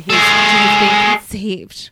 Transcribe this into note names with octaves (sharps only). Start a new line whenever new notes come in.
G#3 A4